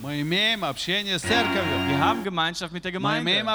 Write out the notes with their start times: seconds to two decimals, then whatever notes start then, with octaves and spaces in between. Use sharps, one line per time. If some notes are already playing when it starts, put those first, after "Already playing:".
1.24 F#2 C#4 F4 G#4 A#4 G5 A#5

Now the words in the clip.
Мы имеем общение с церковью. Wir haben Gemeinschaft mit der Мы имеем Gemeinde.